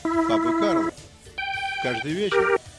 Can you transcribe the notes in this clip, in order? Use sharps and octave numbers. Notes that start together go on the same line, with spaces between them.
E4
G5
G4 A#4